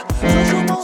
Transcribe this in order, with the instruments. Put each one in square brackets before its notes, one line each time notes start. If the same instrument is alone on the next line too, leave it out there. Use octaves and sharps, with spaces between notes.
[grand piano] A1 A2 A3 C4 D#4 [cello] F3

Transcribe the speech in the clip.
je joue mon